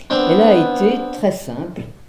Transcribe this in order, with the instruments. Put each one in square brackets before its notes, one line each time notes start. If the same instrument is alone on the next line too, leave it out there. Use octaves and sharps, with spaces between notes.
[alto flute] B3 [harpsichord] C4 D4